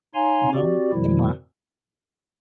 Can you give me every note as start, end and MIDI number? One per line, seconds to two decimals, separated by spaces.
0.14 0.50 63
0.14 0.50 73
0.14 0.50 77
0.14 0.50 80
0.14 0.50 82
0.14 0.50 84
0.54 0.91 60
0.54 0.91 66
0.54 0.91 67
0.54 0.91 74
0.93 1.28 41
0.93 1.28 47
0.93 1.28 51
0.93 1.28 53
0.93 1.28 55
0.93 1.28 64